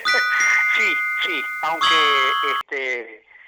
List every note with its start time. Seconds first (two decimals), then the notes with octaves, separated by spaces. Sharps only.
0.05 D#6 F#6 B6 D7
0.40 C7
1.81 C#6 D#6 E6 G#6 F#7 G7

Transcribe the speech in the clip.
sí, sí, aunque este